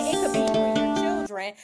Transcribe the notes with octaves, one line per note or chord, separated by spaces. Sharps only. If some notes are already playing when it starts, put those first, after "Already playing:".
Already playing: A#3 D4
G4
A3
A3
D4
G4